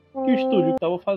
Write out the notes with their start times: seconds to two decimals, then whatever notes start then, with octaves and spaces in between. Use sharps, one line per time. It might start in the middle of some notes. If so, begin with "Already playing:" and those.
0.17 C4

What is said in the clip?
que o estúdio que estava